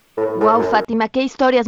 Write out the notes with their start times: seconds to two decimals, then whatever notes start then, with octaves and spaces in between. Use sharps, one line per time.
0.17 A2
0.40 A2
0.59 F#2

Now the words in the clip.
Wow, Fátima, qué historias.